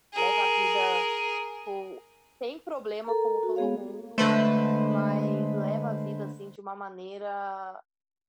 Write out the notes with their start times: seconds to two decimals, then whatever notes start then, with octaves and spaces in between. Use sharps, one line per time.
0.14 G#4 A#4
3.04 A4 A#4 A#5
3.43 F#4
3.56 G#3 B3 G#4 C#5 F5
4.18 D3 G#3 A3 B4 C5